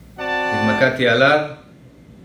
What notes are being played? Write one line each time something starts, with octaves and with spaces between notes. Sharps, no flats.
C4 F#4 D5 F#5 A5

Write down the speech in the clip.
התמקדתי עליו.